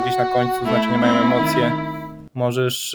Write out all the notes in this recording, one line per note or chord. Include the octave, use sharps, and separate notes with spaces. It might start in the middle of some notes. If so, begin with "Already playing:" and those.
Already playing: F#4
A3 E4
C4
D#3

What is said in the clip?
gdzieś na końcu znaczenie mają emocje. Możesz